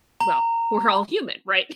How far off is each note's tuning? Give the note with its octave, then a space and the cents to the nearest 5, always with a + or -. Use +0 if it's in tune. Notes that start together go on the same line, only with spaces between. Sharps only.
A#5 -15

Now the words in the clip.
well, we're all human, right?